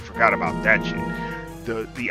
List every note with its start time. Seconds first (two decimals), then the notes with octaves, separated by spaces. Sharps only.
0.14 E3 F3 G#3 A#3 A#4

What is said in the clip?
forgot about that shit. The the